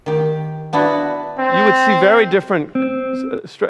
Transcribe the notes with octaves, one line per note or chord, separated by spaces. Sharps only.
D#3 G4
B3 D4 E4 F#4
C4
C4